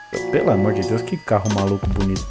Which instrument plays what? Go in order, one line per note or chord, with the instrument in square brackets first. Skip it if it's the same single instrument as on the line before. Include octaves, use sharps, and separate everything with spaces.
[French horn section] A#2 F3 F#4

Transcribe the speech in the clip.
pelo amor de Deus, que carro maluco bonito.